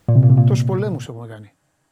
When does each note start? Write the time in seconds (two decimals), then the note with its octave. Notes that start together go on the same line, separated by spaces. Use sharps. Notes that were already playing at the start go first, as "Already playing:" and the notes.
0.08 A#2
0.15 C3
0.23 A#2
0.30 C3
0.37 A#2